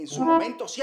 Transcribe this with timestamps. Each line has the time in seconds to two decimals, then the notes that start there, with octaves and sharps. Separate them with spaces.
0.13 D3
0.18 C4
0.24 E4